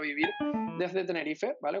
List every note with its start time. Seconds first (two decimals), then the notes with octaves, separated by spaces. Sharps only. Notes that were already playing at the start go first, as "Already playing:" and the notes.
0.24 G#5
0.40 D4
0.54 A3
0.67 E3